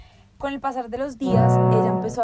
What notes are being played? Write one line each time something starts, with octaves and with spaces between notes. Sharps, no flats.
B2 D3 F#3 A3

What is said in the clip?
Con el pasar de los días, ella empezó